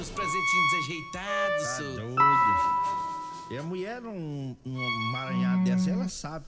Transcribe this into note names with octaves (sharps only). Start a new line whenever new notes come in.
C#6
D5
B5 E6
C#6
F#3